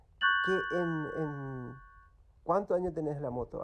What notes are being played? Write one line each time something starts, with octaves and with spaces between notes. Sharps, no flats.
C#6 F#6 G6 A6 F#7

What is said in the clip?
que en, en ¿cuántos años tenés la moto?